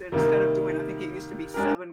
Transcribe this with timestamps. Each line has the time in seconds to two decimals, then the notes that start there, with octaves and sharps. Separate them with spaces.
0.12 C3 D#3 G3 A#3
1.54 G#3 D4 G4 A#4